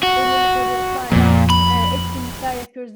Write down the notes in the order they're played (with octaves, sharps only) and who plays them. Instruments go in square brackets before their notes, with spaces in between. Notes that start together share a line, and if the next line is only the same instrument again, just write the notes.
[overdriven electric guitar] F#4
[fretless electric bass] F2 F3 [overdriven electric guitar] A#2
[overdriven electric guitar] B5